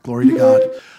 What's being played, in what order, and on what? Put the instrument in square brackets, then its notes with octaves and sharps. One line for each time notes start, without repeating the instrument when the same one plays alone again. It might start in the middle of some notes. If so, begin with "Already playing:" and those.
[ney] C4
E4
C5